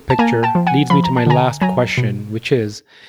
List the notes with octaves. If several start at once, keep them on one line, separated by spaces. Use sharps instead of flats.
A5
A#3 G#5 A#5
G5 A5
F3
F#5 G#5
F3 B5
A#5
A5
D3 G#5 A#5
F#3 G#5 A#5
B2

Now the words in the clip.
picture. Leads me to my last question, which is,